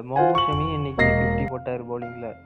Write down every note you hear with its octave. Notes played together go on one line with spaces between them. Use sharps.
F4 C5 F#5 G#5
C#6 F#7
E1 A#3 D#5 A#6 C7